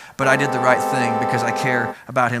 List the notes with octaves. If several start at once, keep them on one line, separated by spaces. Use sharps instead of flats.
G#3 B3 C4 G4 A4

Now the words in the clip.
but I did the right thing because I care about him.